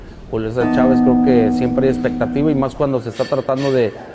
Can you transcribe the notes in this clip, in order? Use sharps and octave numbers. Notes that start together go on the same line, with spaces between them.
E2 B3 D#4 A5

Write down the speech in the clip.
Julio César Chávez, creo que siempre hay expectativa y más cuando se está tratando de,